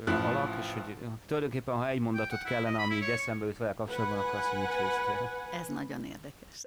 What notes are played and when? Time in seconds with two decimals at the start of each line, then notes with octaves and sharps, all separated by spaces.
0.07 A1 F3 E4 F#6
2.14 G5
2.31 F#5
2.46 E4
2.66 D#5
2.79 B5
2.90 E4
3.02 C#5
3.19 C#6
3.88 B4 F#5 G#5